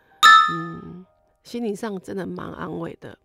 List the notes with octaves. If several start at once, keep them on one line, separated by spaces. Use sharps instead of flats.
D#6 E6 A6